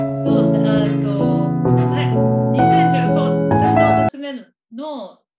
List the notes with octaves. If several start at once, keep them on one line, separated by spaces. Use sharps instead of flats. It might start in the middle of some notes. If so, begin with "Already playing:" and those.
Already playing: C#3 E5
E3 A3 C#4
C#3
E3 B3
B2
A3 C#4
E3 F#5
G#3 C#4
A2 G#5
F#5
E5
F#5